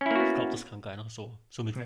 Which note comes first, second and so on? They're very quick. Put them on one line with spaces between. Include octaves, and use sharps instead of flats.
C#4 E4 A#3 F#4 B3